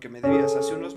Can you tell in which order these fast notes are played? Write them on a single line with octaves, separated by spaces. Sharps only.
C#4 A4 G#4